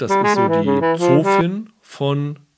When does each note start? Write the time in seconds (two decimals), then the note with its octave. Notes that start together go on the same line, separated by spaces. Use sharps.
0.10 G3
0.24 G#3
0.35 G3
0.48 E3
0.65 C#3
0.81 E3
0.98 F3
1.23 G3